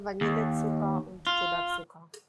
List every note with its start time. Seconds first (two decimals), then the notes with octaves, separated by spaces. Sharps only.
0.21 D#2
1.27 F4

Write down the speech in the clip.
Vanillezucker und Puderzucker.